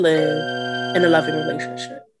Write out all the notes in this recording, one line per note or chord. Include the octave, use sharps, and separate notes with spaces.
B2 B4 C#5 F5 G6